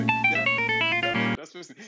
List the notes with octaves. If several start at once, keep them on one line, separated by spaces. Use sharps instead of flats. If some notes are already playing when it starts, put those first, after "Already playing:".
Already playing: A#2 A3 C#4
A5
G5
E5
C#5
A#4
A4
E4
F4
F4
A#2 G3 A#3 C#4